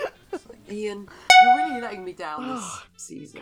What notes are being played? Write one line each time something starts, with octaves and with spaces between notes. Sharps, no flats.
F#5